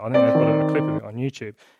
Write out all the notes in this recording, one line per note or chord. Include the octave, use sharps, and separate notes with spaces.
C4 D5
D#3